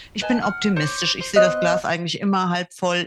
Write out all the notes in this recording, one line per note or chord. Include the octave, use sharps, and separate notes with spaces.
B4 D#5 G#5 A5
F#5 F6
C5 C#5 D6
C5
B3 C4 D#5 F#6